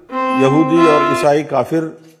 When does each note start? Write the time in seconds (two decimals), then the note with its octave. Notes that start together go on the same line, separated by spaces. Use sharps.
0.10 C4 C5
0.77 F4 E5